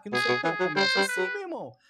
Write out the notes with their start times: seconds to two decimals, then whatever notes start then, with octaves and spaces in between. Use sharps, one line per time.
0.13 B2 G#4
0.28 B2
0.44 E3 G#4
0.60 F#3
0.75 G3 C5
0.97 G3
1.08 B4
1.18 F#3